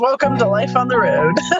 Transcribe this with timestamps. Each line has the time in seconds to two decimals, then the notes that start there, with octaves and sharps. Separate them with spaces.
0.23 B2 F#3 B3 G#5
0.94 A#5
1.18 B5